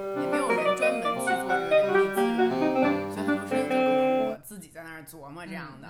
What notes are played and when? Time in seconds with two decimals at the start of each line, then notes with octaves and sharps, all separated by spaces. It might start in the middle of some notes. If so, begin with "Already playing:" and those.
Already playing: G3
0.14 C3 D4
0.31 D4
0.47 F#3 A#4
0.57 D#5
0.65 D5
0.81 A#3 D#5
1.04 D5
1.15 C3
1.26 F#5
1.48 G3 F#5
1.70 D#5
1.82 G3
1.89 F#4
1.93 G4
2.16 A#3 G4
2.38 F#4
2.49 C3
2.60 D#4
2.73 C4
2.82 G2 D4
3.16 G2
3.26 D4
3.50 D3 C4
3.69 C4
3.83 D3
4.17 A3